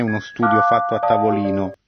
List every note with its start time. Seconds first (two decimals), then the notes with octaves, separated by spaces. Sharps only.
0.08 G#6
0.42 F5 A5 D6 F6 F#6
1.03 D5 F5 A5 D#6
1.32 G4
1.45 D5